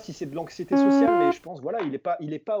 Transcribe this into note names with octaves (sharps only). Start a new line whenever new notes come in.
C#4
F4